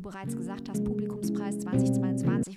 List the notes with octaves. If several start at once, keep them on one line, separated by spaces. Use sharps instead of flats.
C#3 F#3 A#3
C3 F3 G#3 C#4
F3 G#3 C#4 E4
B2 G3 C4
C#3 F3 A#3